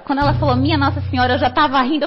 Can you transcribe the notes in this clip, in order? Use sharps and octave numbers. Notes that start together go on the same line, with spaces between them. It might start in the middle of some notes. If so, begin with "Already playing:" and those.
F#2 B2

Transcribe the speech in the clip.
Quando ela falou minha Nossa Senhora, eu já tava rindo.